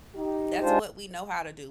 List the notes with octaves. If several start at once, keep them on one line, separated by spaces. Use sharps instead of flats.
D#4 G4
G#3 D4 F4 C5